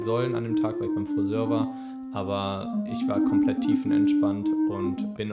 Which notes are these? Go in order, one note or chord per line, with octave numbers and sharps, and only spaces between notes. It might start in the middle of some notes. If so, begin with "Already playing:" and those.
Already playing: F4
D#4
F4
D#4
D4
C4
D4
C4
A#3
G#3
A#3
C4
D#4
C4
D4
C4
A#3
D4
C4
D4
D#4
D#4
F4
C4
G#3